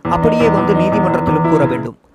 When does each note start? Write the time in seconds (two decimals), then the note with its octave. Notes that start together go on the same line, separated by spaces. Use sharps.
0.05 E2
0.22 D#4
0.40 E2
0.58 E2
0.74 D#4
0.92 E2
1.09 E2
1.27 E2
1.44 E4
1.62 C#3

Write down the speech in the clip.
அப்படியே வந்து நீதிமன்றத்திலும் கூற வேண்டும்.